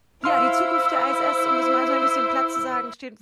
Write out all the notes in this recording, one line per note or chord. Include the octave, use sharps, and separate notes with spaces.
E4 C5 F5 C6 E6 F6